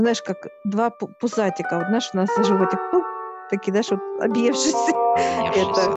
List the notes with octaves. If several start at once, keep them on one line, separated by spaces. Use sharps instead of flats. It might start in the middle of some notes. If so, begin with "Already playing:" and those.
D5
D#5
G5
F#5
D5
A#4
A4
G4
A4
F#4
G4
D4
C4
A#3
A#3
C4
A3
G3
A3
G3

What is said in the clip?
знаешь, как два пузатика, вот знаешь, у нас животик, туп, такие, знаешь, вот объевшиеся. Это,